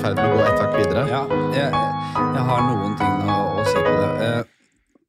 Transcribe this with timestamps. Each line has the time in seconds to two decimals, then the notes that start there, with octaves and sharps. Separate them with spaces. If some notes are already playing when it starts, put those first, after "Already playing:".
Already playing: G#2 D#3 G#3 B3
0.17 C#5 F#5
0.24 G#4
0.32 B4
0.38 C#5
0.45 G#2 D#3 G#3 B3 B4 D#5
0.74 G#4 C#5
1.03 G#4
1.30 G#2 D#3 G#3 B3 B4
1.73 G#5 C#6
2.15 G#2 D#3 B3 B5 D#6
2.49 B5
2.58 G#5 C#6
3.00 G#2 D#3 B3 F#5 B5
3.28 G#5 C#6
3.58 C#5
3.66 B4
3.75 G#4 C#5
3.85 G#2 D#3 B3 B4 D#5